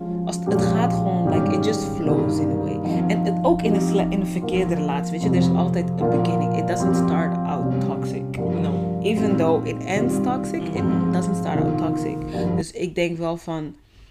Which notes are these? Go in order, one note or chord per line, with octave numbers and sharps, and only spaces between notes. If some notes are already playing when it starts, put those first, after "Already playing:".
Already playing: F3 G#3 C#4 F4
A#2 F3 G#3 C#4 G4
G#2 D#3 G3 C#4 G4
G2 D#3 A#3
F3 C4 D#4
F3 C4 D#4 G4
F3 A#3 F4
F2 C3 F3 C4
A#2 F3 A#3 F4
F3 C4 G4
C3 G3 C#4
G2 F3 A#3
A#2 G#3 C4 D#4 G4
D#3 G3 C4 F4
G#2 F3 C4 F4
D#3 A#3 F4
G2 F3 A#3